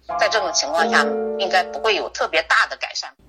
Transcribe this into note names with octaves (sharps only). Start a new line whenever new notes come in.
E5 F5 G#5 C6 D6
A3 F#4 A4 A#4 D5 F5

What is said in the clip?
在这种情况下，应该不会有特别大的改善。